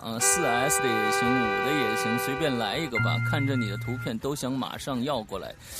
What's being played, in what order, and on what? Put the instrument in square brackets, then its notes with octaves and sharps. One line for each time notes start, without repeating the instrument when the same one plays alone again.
[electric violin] G4 B4
[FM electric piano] A#2 F6 C7